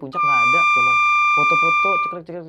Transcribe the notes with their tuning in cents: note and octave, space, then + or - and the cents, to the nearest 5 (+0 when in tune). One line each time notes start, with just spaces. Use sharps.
D6 +20